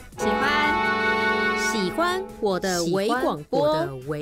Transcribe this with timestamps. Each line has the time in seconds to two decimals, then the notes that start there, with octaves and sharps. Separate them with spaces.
0.18 G2 A3 F#4 G#4 A4 B4 G#5